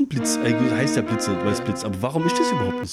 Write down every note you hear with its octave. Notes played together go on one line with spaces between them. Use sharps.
A#3 D#4
C4 F4
B3 B4